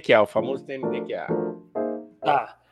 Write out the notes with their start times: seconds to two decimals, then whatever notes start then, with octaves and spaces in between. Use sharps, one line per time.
0.35 C#3 F3 A3 D4 F4
0.82 F3 A3 D4 F#4 A#4
1.28 F3 A3 D4 F#4 A#4
1.75 A#3 D#4 G#4 C5 E5
2.22 G#4 C5 E5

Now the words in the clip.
que a, o famoso TMD que a. Tá.